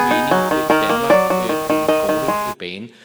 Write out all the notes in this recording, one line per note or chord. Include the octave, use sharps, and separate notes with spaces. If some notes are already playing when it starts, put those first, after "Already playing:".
Already playing: B3 G#4
D#4
F#3
D#3
D#3 A#4
A#3
F#3 D5
F#3
D#3
D#3
D#3 D#5
D#3
G#3